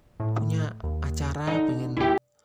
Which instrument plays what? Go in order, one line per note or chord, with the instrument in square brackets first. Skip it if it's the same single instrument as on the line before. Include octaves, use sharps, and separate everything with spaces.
[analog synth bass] A2
D#2
[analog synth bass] D3 [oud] D#4
[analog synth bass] D#2 [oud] E4 G4